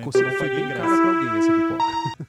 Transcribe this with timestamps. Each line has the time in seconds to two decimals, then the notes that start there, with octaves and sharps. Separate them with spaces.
0.15 G4
0.83 E4
1.80 A#5